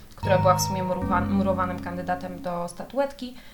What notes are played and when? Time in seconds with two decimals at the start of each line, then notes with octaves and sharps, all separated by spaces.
0.23 G#2 D#3 B4 A#5
1.02 F#1 G#3 B3 C#4